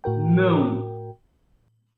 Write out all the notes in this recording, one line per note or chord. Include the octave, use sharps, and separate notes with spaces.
A2 F#4 A#4 G5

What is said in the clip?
Não.